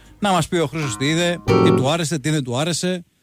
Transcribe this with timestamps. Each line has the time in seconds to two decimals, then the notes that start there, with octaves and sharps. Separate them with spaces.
0.82 G#2
1.48 F1 A2 F3 F#3 F#4 G4 A4 A#4